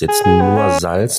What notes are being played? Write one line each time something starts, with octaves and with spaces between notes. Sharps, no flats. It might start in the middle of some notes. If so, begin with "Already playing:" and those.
G#4
G#4
B3
C#4